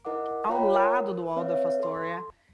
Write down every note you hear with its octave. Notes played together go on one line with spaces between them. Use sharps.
D#4 E4 A#4 D#5 F#5 D6
F4 C#5 F5 G5 A#5 B5
A#4
C4 B4 C#5 E5 F5
A4 C6